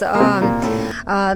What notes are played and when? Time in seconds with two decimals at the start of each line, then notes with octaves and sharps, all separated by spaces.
0.15 A#3
0.20 C3 C4
0.42 A#2 A#3
0.63 A2 A3